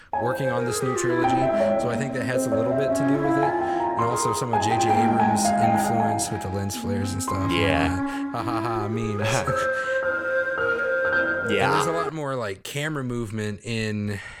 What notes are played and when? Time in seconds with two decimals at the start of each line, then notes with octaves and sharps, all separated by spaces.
0.13 C#5 G#5
0.27 C5
0.41 C5
0.55 A#4
0.69 G#4
0.81 G4
0.96 F4
1.10 E4
1.23 C4 G5
1.41 E5
1.51 G#3
1.60 C#5
1.78 C4
1.82 A#3
2.06 C4
2.33 C4 C5
2.52 C#5
2.70 E5
2.88 C#4 E5
3.07 E5
3.15 F4
3.19 E4
3.25 F5
3.42 F4 G#5
3.61 G5
3.80 A#5
3.99 A#4 C6
4.12 G#4
4.26 G#4
4.53 G#4 G#5
4.71 F4 G5
4.90 A#3 G5
5.08 G#3 G5
5.19 G#5
5.26 G5
5.45 F5
5.63 G5
5.74 G#5
5.81 G5
6.00 G#5
6.73 C4
6.78 A#3
7.01 C4
7.27 C#4 C6
8.38 E4
8.52 E4
8.65 F4
8.79 G4
8.93 G#4
9.19 C#5
9.47 C5 E6
10.03 C5 F6
10.57 A#4 F6
10.79 C#5
10.85 C5
11.05 F6
11.12 C5 G6
11.40 C5
11.45 A#4
11.67 G#4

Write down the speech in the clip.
working on this new trilogy, so I think that has a little bit to do with it, and also some of J.J. Abrams' influence with the lens flares and stuff. Yeah. ha ha ha memes. And Yeah, there's a lot more like camera movement in